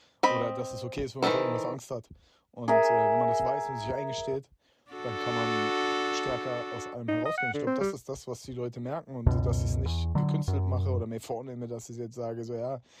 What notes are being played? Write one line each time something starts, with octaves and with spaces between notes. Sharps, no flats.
C4 D#5 B5
D#3 E3 G#3 A4 C5
G#4 A#4 E5
D4 F#4 A4
D#4
D#5
F#5
D3
C4
G3
C#2 F#2 B2
E2
D3 F#3
F#2